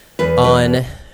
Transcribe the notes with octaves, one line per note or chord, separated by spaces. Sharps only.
E2 B4
E2 B4